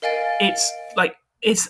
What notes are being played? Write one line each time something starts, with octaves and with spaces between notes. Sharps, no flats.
A#4 D#5 F5 G#5 A6 D7